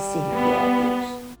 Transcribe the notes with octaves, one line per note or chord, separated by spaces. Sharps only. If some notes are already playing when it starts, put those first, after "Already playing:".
Already playing: G3
B3